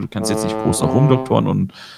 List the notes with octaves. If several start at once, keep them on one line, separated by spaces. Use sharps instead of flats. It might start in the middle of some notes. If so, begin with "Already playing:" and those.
A2
C3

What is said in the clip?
Du kannst jetzt nicht groß noch rumdoktoren und